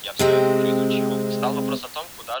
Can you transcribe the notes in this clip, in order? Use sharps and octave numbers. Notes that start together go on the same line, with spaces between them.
C3 G#3 C4